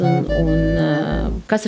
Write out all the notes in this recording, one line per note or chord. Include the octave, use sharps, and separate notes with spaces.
C#3 F#5
G#1 D5
D5
D#3
A1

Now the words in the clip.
un, un kas